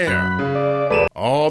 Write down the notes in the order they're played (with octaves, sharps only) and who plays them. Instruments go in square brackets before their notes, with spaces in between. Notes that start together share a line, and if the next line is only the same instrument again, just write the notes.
[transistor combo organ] F#2 B5 [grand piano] F#6
[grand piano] C#3
[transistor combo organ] D5
[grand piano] E1 D#7 E7 [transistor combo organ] A4 B4 D5